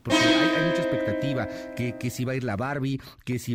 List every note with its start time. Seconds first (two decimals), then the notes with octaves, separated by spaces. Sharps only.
0.10 C4 D#4 E4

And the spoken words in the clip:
Porque hay, hay mucha expectativa, que, que si va a ir la Barbie, que si